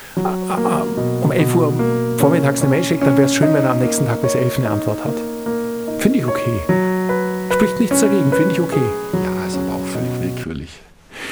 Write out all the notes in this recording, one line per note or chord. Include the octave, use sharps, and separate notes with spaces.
F#3
A#3
B2
B2
A#3
C#4
C#4
C#4
D#4
A#3
C#5
D#4
A#3
A#3
D#4
C#5
F#3
B4
B4
C#4
B4
G#4
F#3
C#4
B2